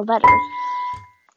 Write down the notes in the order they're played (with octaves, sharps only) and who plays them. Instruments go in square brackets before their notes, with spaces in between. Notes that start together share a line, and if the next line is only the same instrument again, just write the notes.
[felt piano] B5 C7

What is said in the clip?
letter.